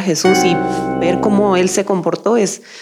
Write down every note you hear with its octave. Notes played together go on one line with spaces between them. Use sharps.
C2 D#3 F#3 C4 F#5